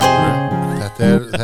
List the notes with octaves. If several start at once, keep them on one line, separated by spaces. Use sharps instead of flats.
C3 G#4 C5 D#5 G5
D#3
C#3
C#3 F3
D#3 G3